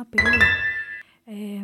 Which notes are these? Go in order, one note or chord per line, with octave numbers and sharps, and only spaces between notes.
B6
G#6
E7
A6